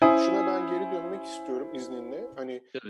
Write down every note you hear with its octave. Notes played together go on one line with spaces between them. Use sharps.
C#4 E4 C5 G#5 D#6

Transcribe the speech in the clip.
şuna ben geri dönmek istiyorum izninle. Hani